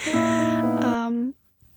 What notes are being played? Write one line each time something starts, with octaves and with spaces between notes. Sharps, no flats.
D#4
A#2 E4
D#4
B3